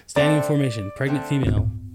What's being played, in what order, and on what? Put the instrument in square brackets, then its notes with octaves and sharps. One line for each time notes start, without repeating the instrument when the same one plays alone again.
[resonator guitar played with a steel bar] D3 A3 C4 [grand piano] D5
[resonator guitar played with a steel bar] D3 A3 C4